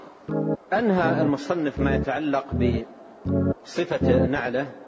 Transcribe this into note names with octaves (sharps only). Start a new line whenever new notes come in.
D#3 G#3 C#4
C3 E3 G#3 C4 D#4
D2 D3 F#3 A3
E2 B2 G3
F#2 C#3 F#3 A3 C#4
F2 C#3 F3 A3 C4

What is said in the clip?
أنهى المصنف ما يتعلق بصفة نعله